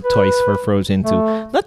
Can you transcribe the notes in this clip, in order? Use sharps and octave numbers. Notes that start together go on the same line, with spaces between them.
B4
A3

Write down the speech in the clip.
toys for Frozen 2. Not